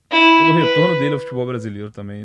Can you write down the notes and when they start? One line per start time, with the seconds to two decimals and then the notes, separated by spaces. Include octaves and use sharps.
0.12 E4
0.61 B4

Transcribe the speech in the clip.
Pelo retorno dele ao futebol brasileiro também.